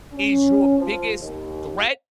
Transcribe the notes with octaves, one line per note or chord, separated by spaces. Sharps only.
C#4
F3
D#2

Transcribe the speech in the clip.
is your biggest threat